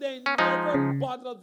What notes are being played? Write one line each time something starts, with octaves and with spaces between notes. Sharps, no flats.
C#4
F3 G#3 D#4
C#3